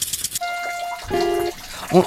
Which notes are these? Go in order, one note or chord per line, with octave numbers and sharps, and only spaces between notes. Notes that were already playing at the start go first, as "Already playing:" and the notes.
F5
F4 G4 G#4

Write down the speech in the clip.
On,